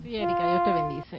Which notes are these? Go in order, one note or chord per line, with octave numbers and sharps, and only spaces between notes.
F4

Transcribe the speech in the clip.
Sí, Erika, Dios te bendice.